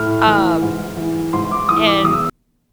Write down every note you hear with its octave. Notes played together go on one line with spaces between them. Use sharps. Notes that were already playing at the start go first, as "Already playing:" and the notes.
Already playing: A2 F6
E3
G#2
E3
G#2 C6
D6
E3 D#6
D6
E2 D#6
E6